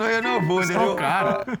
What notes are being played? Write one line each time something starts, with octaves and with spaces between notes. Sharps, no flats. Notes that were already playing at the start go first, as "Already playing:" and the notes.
E4 F#4 A#5 A6 B6 E7
C#6 F6 F#6 C#7 D7
C5 F5
A5 D#6
G4 D5 G#5 C6 D#6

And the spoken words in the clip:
não renovou, entendeu? Custou caro.